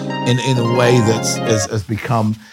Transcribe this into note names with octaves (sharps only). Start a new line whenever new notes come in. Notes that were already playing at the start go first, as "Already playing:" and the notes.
Already playing: C#3 G3 C4 D#4
A#5
C3 F3 G#3 C#4 A#5
C6
G#5
G5
F5
D#5
C#5